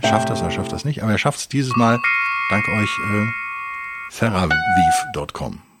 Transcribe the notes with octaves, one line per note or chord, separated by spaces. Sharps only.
A2 C3 G4 E5 G5
C#6 D6
D6 F6 A#6 C7 C#7 D#7
F#5